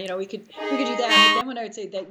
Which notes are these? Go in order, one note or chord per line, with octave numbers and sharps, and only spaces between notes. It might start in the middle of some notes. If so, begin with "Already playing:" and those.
D#4 G#4
G#3 D#4 C#6